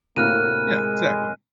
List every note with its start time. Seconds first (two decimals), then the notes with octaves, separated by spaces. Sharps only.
0.16 D2 A2 C3 A#3 A#4 F6 F#6 D#7
0.67 G#3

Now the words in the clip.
Yeah, exactly.